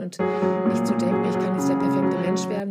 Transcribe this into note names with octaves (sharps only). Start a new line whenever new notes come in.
F#3 G#4
F#3
A#2
A#2
F#3 G#4
F#3
C#3
C#3
F#3
F#3